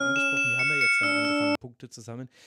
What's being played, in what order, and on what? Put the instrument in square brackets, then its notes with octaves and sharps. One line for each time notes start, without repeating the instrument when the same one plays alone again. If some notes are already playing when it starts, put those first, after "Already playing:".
Already playing: [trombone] C#4 [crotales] F6
[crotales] E7
E7
C#7
C#7
[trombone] D4 [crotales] E6
[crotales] E6